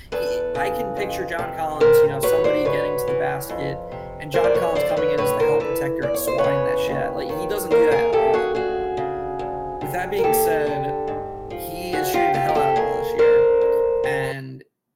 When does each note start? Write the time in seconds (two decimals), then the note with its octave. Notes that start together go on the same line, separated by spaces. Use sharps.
0.12 E2 A4 B4
0.55 C#3
0.97 F2
1.39 C3
1.80 A2 A#4 C5
2.23 F#3 B4 C#5
2.44 C5 D5
2.65 G#2 B4 C#5
3.08 E3
3.49 F2
3.92 C3
4.34 F2 A#4 C5
4.44 D5
4.54 B4 C#5
4.75 D3 C5 D5
4.89 C5
4.97 B4 C#5
5.18 A2 B4 C#5
5.40 A#4 C5
5.60 E3 A4 B4
6.02 E2 D5
6.14 C#5
6.27 C5
6.38 B4 C#5
6.44 C#3
6.87 D#2
7.29 D#3
7.71 D#2 A#4 C5
7.91 G#4 A#4
8.13 C#3 G4 A4
8.34 F#4 G#4
8.55 D2 F#4 G#4
8.97 C#3
9.39 D2
9.81 C3
10.18 A#4
10.24 D#2 G4 A4
10.67 D3
11.07 G#2
11.50 F3
11.93 D2 F#4 G#4
12.14 F4 G4
12.34 C3 F4 G4
12.49 A#4
12.55 G4 A4
12.76 D#2 G#4 A#4
13.19 D3 A#4 C5
13.61 D2
14.04 C3